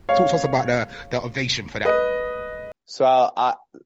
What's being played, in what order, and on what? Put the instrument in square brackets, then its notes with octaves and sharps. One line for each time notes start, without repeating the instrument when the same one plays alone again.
[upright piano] C#5 F5
B4 D#5